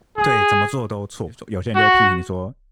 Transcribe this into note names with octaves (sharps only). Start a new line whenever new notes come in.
G#4
F#4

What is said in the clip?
对，怎么做都错。有些人就会批评说，